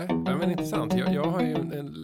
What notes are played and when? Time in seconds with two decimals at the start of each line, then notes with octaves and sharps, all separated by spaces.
0.10 E2
0.26 F#3
0.42 F#3
0.58 D#3
0.75 D#3
0.91 F#3
1.06 F#3
1.24 E3
1.40 B3
1.55 E3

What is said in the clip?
Nej, ja, men intressant. Jag, jag har ju en,